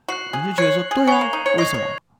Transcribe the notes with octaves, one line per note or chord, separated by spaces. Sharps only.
F#4 F#6 C7 F#7
G#4
C#5 F#6 C7 F#7
G#4
C#4 C#6 G#6 C7 F7
A#3
D#4
C#5
D#5 C#6 G#6 C7 F7
C#5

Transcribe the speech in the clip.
人就觉得说，对啊，为什么？